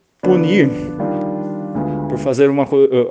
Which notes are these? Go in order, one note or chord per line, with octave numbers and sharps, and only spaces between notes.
D3 F3 B3 D4
D#3 G3 D4 F4
D2 D3 G#3 B3 F4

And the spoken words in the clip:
punir por fazer uma coisa,